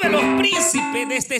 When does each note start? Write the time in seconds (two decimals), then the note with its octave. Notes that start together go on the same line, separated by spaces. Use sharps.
0.03 G3 A#3 G4 G#4
0.19 C4 F#4 G4 E5 G#5 B5
0.53 F4 F#4 E5
0.74 C#4 A5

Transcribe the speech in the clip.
de los príncipes de este